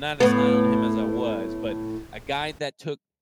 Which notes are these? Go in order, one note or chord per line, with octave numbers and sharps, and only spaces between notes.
A2 B3